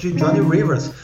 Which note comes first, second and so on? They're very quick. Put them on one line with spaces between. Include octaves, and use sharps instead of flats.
E3 C#4 D#4 D3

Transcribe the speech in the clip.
de Johnny Rivers,